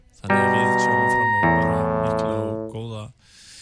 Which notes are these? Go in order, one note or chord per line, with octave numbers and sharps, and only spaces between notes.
B2 G3 A#5
E2 A2